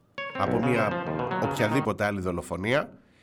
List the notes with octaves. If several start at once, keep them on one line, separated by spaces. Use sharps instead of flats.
C#5
C4
B1
C#3
C5
F3
D#2
B2
F#3
C#3
D#4
D#3